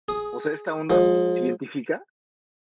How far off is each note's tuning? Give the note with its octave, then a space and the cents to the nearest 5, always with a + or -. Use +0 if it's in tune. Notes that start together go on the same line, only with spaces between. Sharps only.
G#4 +10 D#6 +0
F3 +35 G#3 +0